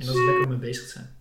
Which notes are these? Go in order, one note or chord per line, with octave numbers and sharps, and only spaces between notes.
F#4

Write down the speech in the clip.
En dat is lekker om mee bezig te zijn.